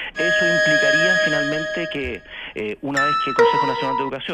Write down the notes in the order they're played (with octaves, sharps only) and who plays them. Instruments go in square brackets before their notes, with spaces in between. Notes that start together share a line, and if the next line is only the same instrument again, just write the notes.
[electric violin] D#5 G#6
[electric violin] E6 [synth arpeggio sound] A6
[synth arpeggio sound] A#4 [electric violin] A#5 B5